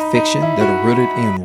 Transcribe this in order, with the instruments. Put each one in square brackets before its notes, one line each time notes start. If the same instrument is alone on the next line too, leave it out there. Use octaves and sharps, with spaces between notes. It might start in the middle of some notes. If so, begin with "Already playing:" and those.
Already playing: [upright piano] D#4 [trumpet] B5
[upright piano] D#4
E4
F#4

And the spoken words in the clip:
fiction that are rooted in